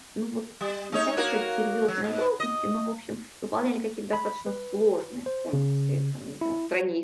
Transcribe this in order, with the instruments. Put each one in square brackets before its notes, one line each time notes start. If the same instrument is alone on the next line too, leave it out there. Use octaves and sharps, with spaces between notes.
[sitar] G3
G#3 D#4 C#5
A#3 F#4 A#4
F#3
G#2
D#5
[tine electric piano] B5
B4
C5
C#3
E4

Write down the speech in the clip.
ну вот, не хочу сказать серьезные должности, но, в общем, выполняли какие-то достаточно сложные функции, там, не знаю, в стране